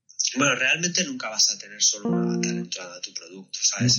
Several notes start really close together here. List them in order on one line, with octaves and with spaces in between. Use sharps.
A#3 F3 F4